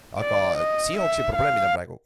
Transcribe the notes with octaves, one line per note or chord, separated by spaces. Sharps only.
D5
D#5
E5
F5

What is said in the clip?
aga Seahawksi probleemid on praegu.